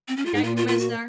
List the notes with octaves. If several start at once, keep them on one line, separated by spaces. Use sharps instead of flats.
C4
C#4
F4
G#2 D#4
A#2 F4
F4
F4
F#4